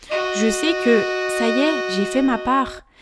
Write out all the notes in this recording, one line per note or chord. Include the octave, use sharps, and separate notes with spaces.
F#4 D#5